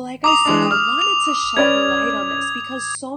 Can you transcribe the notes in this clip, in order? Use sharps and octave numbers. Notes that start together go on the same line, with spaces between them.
A#5 D6 D#6 F7
E3 G#3 D4
F6
F7
C#4 B4 D5 G#6